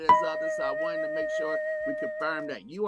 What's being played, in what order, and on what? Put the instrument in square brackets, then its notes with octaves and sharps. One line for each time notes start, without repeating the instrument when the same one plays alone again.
[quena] D#5 [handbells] B5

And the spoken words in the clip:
as others. So I wanted to make sure we confirm that you